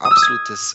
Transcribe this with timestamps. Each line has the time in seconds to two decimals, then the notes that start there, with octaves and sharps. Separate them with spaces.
0.05 D#6
0.11 E6
0.17 D#6
0.22 G#6